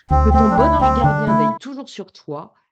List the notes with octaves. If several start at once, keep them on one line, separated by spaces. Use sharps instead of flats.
D2 C4
A3 C4
D4
D2 E4
D2 C4
D3 D4
A3 E4